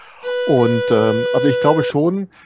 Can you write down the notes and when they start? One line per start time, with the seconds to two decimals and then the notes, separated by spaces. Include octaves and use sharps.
0.24 B4
0.59 B4